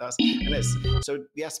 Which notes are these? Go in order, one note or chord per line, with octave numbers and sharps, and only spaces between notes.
A#3 B3 C#4 D#4
F#1 G3
B2
F#1 D#2 B2 G4